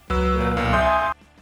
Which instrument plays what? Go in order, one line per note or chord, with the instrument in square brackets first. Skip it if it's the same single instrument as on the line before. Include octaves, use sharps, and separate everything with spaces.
[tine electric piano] C#2 [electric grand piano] F#3 B4 E6
[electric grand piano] B1
[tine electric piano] E5 G#5 [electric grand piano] C6 D#6 G6